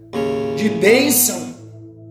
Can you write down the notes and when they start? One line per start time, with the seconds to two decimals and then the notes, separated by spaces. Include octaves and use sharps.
0.13 D#2 C#3 C#4
0.86 B3